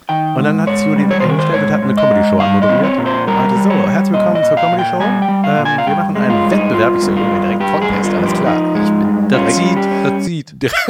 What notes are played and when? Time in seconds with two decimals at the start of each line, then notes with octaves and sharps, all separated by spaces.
0.09 D#3 G5
0.38 G#2
0.67 G#2 C#5
0.96 G3
1.11 C#5
1.20 C5
1.25 D#3 A#4
1.39 C5
1.54 G#2 C#5
1.82 G#2
1.97 D#5
2.11 G#2
2.40 G3 F5
2.62 D#5
2.69 C4
2.84 C#5
2.98 A#2
3.06 C5
3.27 G3 A#4
3.56 G3
3.70 C#5
3.85 G3
4.13 A#2 D#5
4.35 D#5
4.43 A#2
4.57 F5
4.71 A#2
4.79 G5
5.00 G3 G#5
5.22 G5
5.28 G3
5.44 F5
5.58 A#2
5.65 G#5
5.78 F5
5.87 G2 G5
6.15 G#3
6.30 F4
6.45 G2
6.52 D#4
6.74 G2 F4
7.02 G2
7.17 F4
7.31 G2
7.60 G2 G4
7.82 G#4
7.89 G2
8.03 F4
8.18 F3
8.26 G4
8.46 F3 D#4
8.75 G#3
9.05 G2
9.33 C#4 F4
9.62 G3
9.77 G4
9.91 C#4